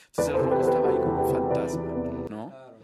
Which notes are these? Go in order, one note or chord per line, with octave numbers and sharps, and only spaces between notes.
E2 B4 D5
A4 C5
C3
G4 B4
B3
G4 B4
G3 F#4 A4
E2
G4 B4
C3
C3 B4 D5
E3
B3